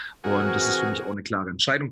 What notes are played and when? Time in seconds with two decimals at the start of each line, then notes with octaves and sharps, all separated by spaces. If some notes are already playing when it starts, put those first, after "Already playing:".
0.24 C3 E3 F#4 G#4 A#4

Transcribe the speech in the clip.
und das ist für mich auch eine klare Entscheidung.